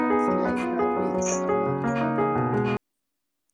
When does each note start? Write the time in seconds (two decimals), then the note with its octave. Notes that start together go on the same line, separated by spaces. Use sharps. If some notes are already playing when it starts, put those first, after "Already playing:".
Already playing: B3 D#4
0.10 G#4
0.28 F#3
0.45 B3
0.62 F4
0.79 G#4
0.96 F#3
1.14 F#3
1.32 C#4
1.49 G#4
1.66 C#3
1.84 A#3
2.01 D#4
2.18 G#4
2.35 B2
2.53 G#3